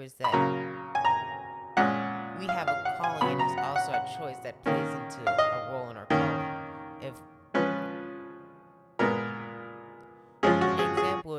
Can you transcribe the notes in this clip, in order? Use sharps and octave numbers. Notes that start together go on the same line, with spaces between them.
B5
C#3 F#3 A#3 A#5
G#5
A#5
A#2 G#3 C#4 F#5
F5
F5
F#5
G#5
C#3 F#3 B3 B5
A#5
F#5
F#5
F#5
D#3 A#3 C#4
F5
D#5
D#3 A#3 C#4
F3 G#3 C#4 B4
A#2 G#3 B3 A#4
F3 G#3 C#4 G#4
F#4
G#4
G#4